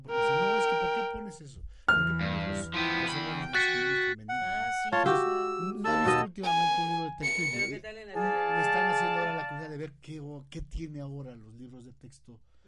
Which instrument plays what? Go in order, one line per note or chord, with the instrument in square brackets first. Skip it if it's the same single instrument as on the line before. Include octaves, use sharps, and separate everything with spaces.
[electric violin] A#4 G5
[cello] E2 E3 [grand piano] F6
[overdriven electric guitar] G2
[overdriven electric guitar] F3 B3 [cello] E4 G5
[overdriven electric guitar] E2 B5 [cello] G5
[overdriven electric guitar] F#4 [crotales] F#6 A6 B6
[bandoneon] F#5
[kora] F4 [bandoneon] C#5 A5
[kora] F#4 G4 [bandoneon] E6
[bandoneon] D#2 A5 E6
[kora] B2 D#5
[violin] G#5
C#7
[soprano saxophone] G#4 [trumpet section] D5 F5 A5